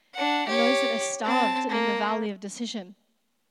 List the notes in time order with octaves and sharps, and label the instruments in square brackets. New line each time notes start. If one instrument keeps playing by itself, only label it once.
[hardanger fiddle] D4 F#5
G4 C#5
C4 A5
A#3